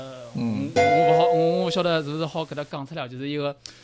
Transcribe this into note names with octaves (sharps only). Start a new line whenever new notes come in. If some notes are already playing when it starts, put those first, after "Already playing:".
B4 F5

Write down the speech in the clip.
我我我勿好我我勿晓得是勿是好搿搭讲出来，就是一个